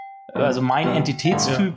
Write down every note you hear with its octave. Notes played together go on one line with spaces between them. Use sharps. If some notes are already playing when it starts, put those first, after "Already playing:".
Already playing: G5
B1 B2 G3 B3
F#5
B1 B2 G3 B3 G5
F5
A1 G2 D3 F#5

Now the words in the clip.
also mein Entitätstyp, ja.